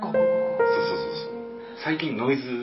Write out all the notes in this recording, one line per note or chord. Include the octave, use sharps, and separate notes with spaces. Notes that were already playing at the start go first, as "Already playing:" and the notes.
C5
A#4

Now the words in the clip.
ゴゴゴゴそうそうそうそう。最近ノイズ